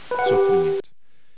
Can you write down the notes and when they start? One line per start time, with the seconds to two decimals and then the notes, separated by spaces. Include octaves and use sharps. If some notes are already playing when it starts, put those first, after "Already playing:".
0.11 B4
0.19 F#5
0.26 G4